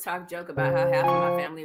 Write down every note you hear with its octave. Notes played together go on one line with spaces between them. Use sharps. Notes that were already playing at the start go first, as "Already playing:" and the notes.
C#3 C5
F3 G#5 C#6